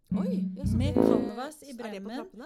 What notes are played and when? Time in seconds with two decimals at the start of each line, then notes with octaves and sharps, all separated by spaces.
0.11 F#3 G#3
0.64 B1 F#2 G#3
0.96 A1 B3